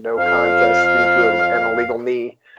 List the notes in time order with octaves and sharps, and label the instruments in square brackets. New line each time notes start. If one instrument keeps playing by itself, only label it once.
[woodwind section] F2 F5